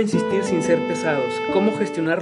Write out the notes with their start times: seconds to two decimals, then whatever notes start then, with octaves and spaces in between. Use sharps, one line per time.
0.13 A3 B4
0.31 G3
0.46 B3 A4
0.64 B3
1.49 D4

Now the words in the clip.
insistir sin ser pesados? ¿Cómo gestionar